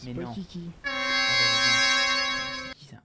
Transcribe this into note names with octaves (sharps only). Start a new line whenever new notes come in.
C4 C#5